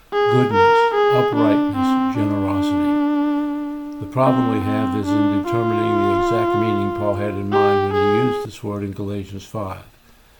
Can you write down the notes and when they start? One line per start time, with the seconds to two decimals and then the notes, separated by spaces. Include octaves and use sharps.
0.13 G#4
0.53 A#4
0.94 G#4
1.36 D4
1.76 C4
2.17 D4
4.23 C4
4.64 C4
5.05 D4
5.46 F4
7.53 G4
7.93 G#4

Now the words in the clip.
goodness, uprightness, generosity. The problem we have is in determining the exact meaning Paul had in mind when he used this word in Galatians 5.